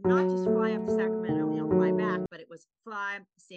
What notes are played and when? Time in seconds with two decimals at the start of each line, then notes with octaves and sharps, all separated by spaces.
0.04 F#3
0.46 A3
0.88 A3
1.29 D#3
1.71 F#3